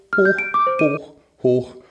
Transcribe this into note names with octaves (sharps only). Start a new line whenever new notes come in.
F6
G6
D7
D6
C5
D#7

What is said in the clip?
hoch, hoch, hoch,